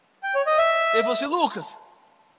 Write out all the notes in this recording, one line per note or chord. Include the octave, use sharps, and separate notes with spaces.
G5
C#5
D#5
E5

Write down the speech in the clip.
Ele falou assim: Lucas,